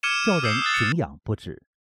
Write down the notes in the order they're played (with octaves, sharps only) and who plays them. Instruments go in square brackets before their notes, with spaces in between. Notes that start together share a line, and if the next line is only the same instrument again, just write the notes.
[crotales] D6 F6 G#6 C#7 D#7 E7
D#6 E6 G6 C7 C#7 D#7
D#6 F#6 A6
C#7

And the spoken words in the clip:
叫人敬仰不止，